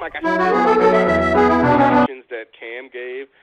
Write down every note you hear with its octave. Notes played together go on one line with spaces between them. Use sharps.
F#3 E4
F#4
B3 G#4
A4
F#3 A4
E5
E2 E5
E5
B3 G#4
E4
B2 D4
C#4
B3 D4